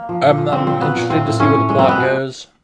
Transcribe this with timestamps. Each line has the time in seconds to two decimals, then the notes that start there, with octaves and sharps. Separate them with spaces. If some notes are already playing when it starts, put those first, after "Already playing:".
Already playing: A#3
0.09 F3
0.23 A#2
0.38 F3
0.52 A#2 C4
0.66 A#2 C4
0.81 F#3 B3
0.96 A#2
1.10 A2 C4
1.25 A2
1.40 A2 C#4
1.55 A2
1.69 G#3
1.79 C4
1.84 G#3 B3
1.98 B2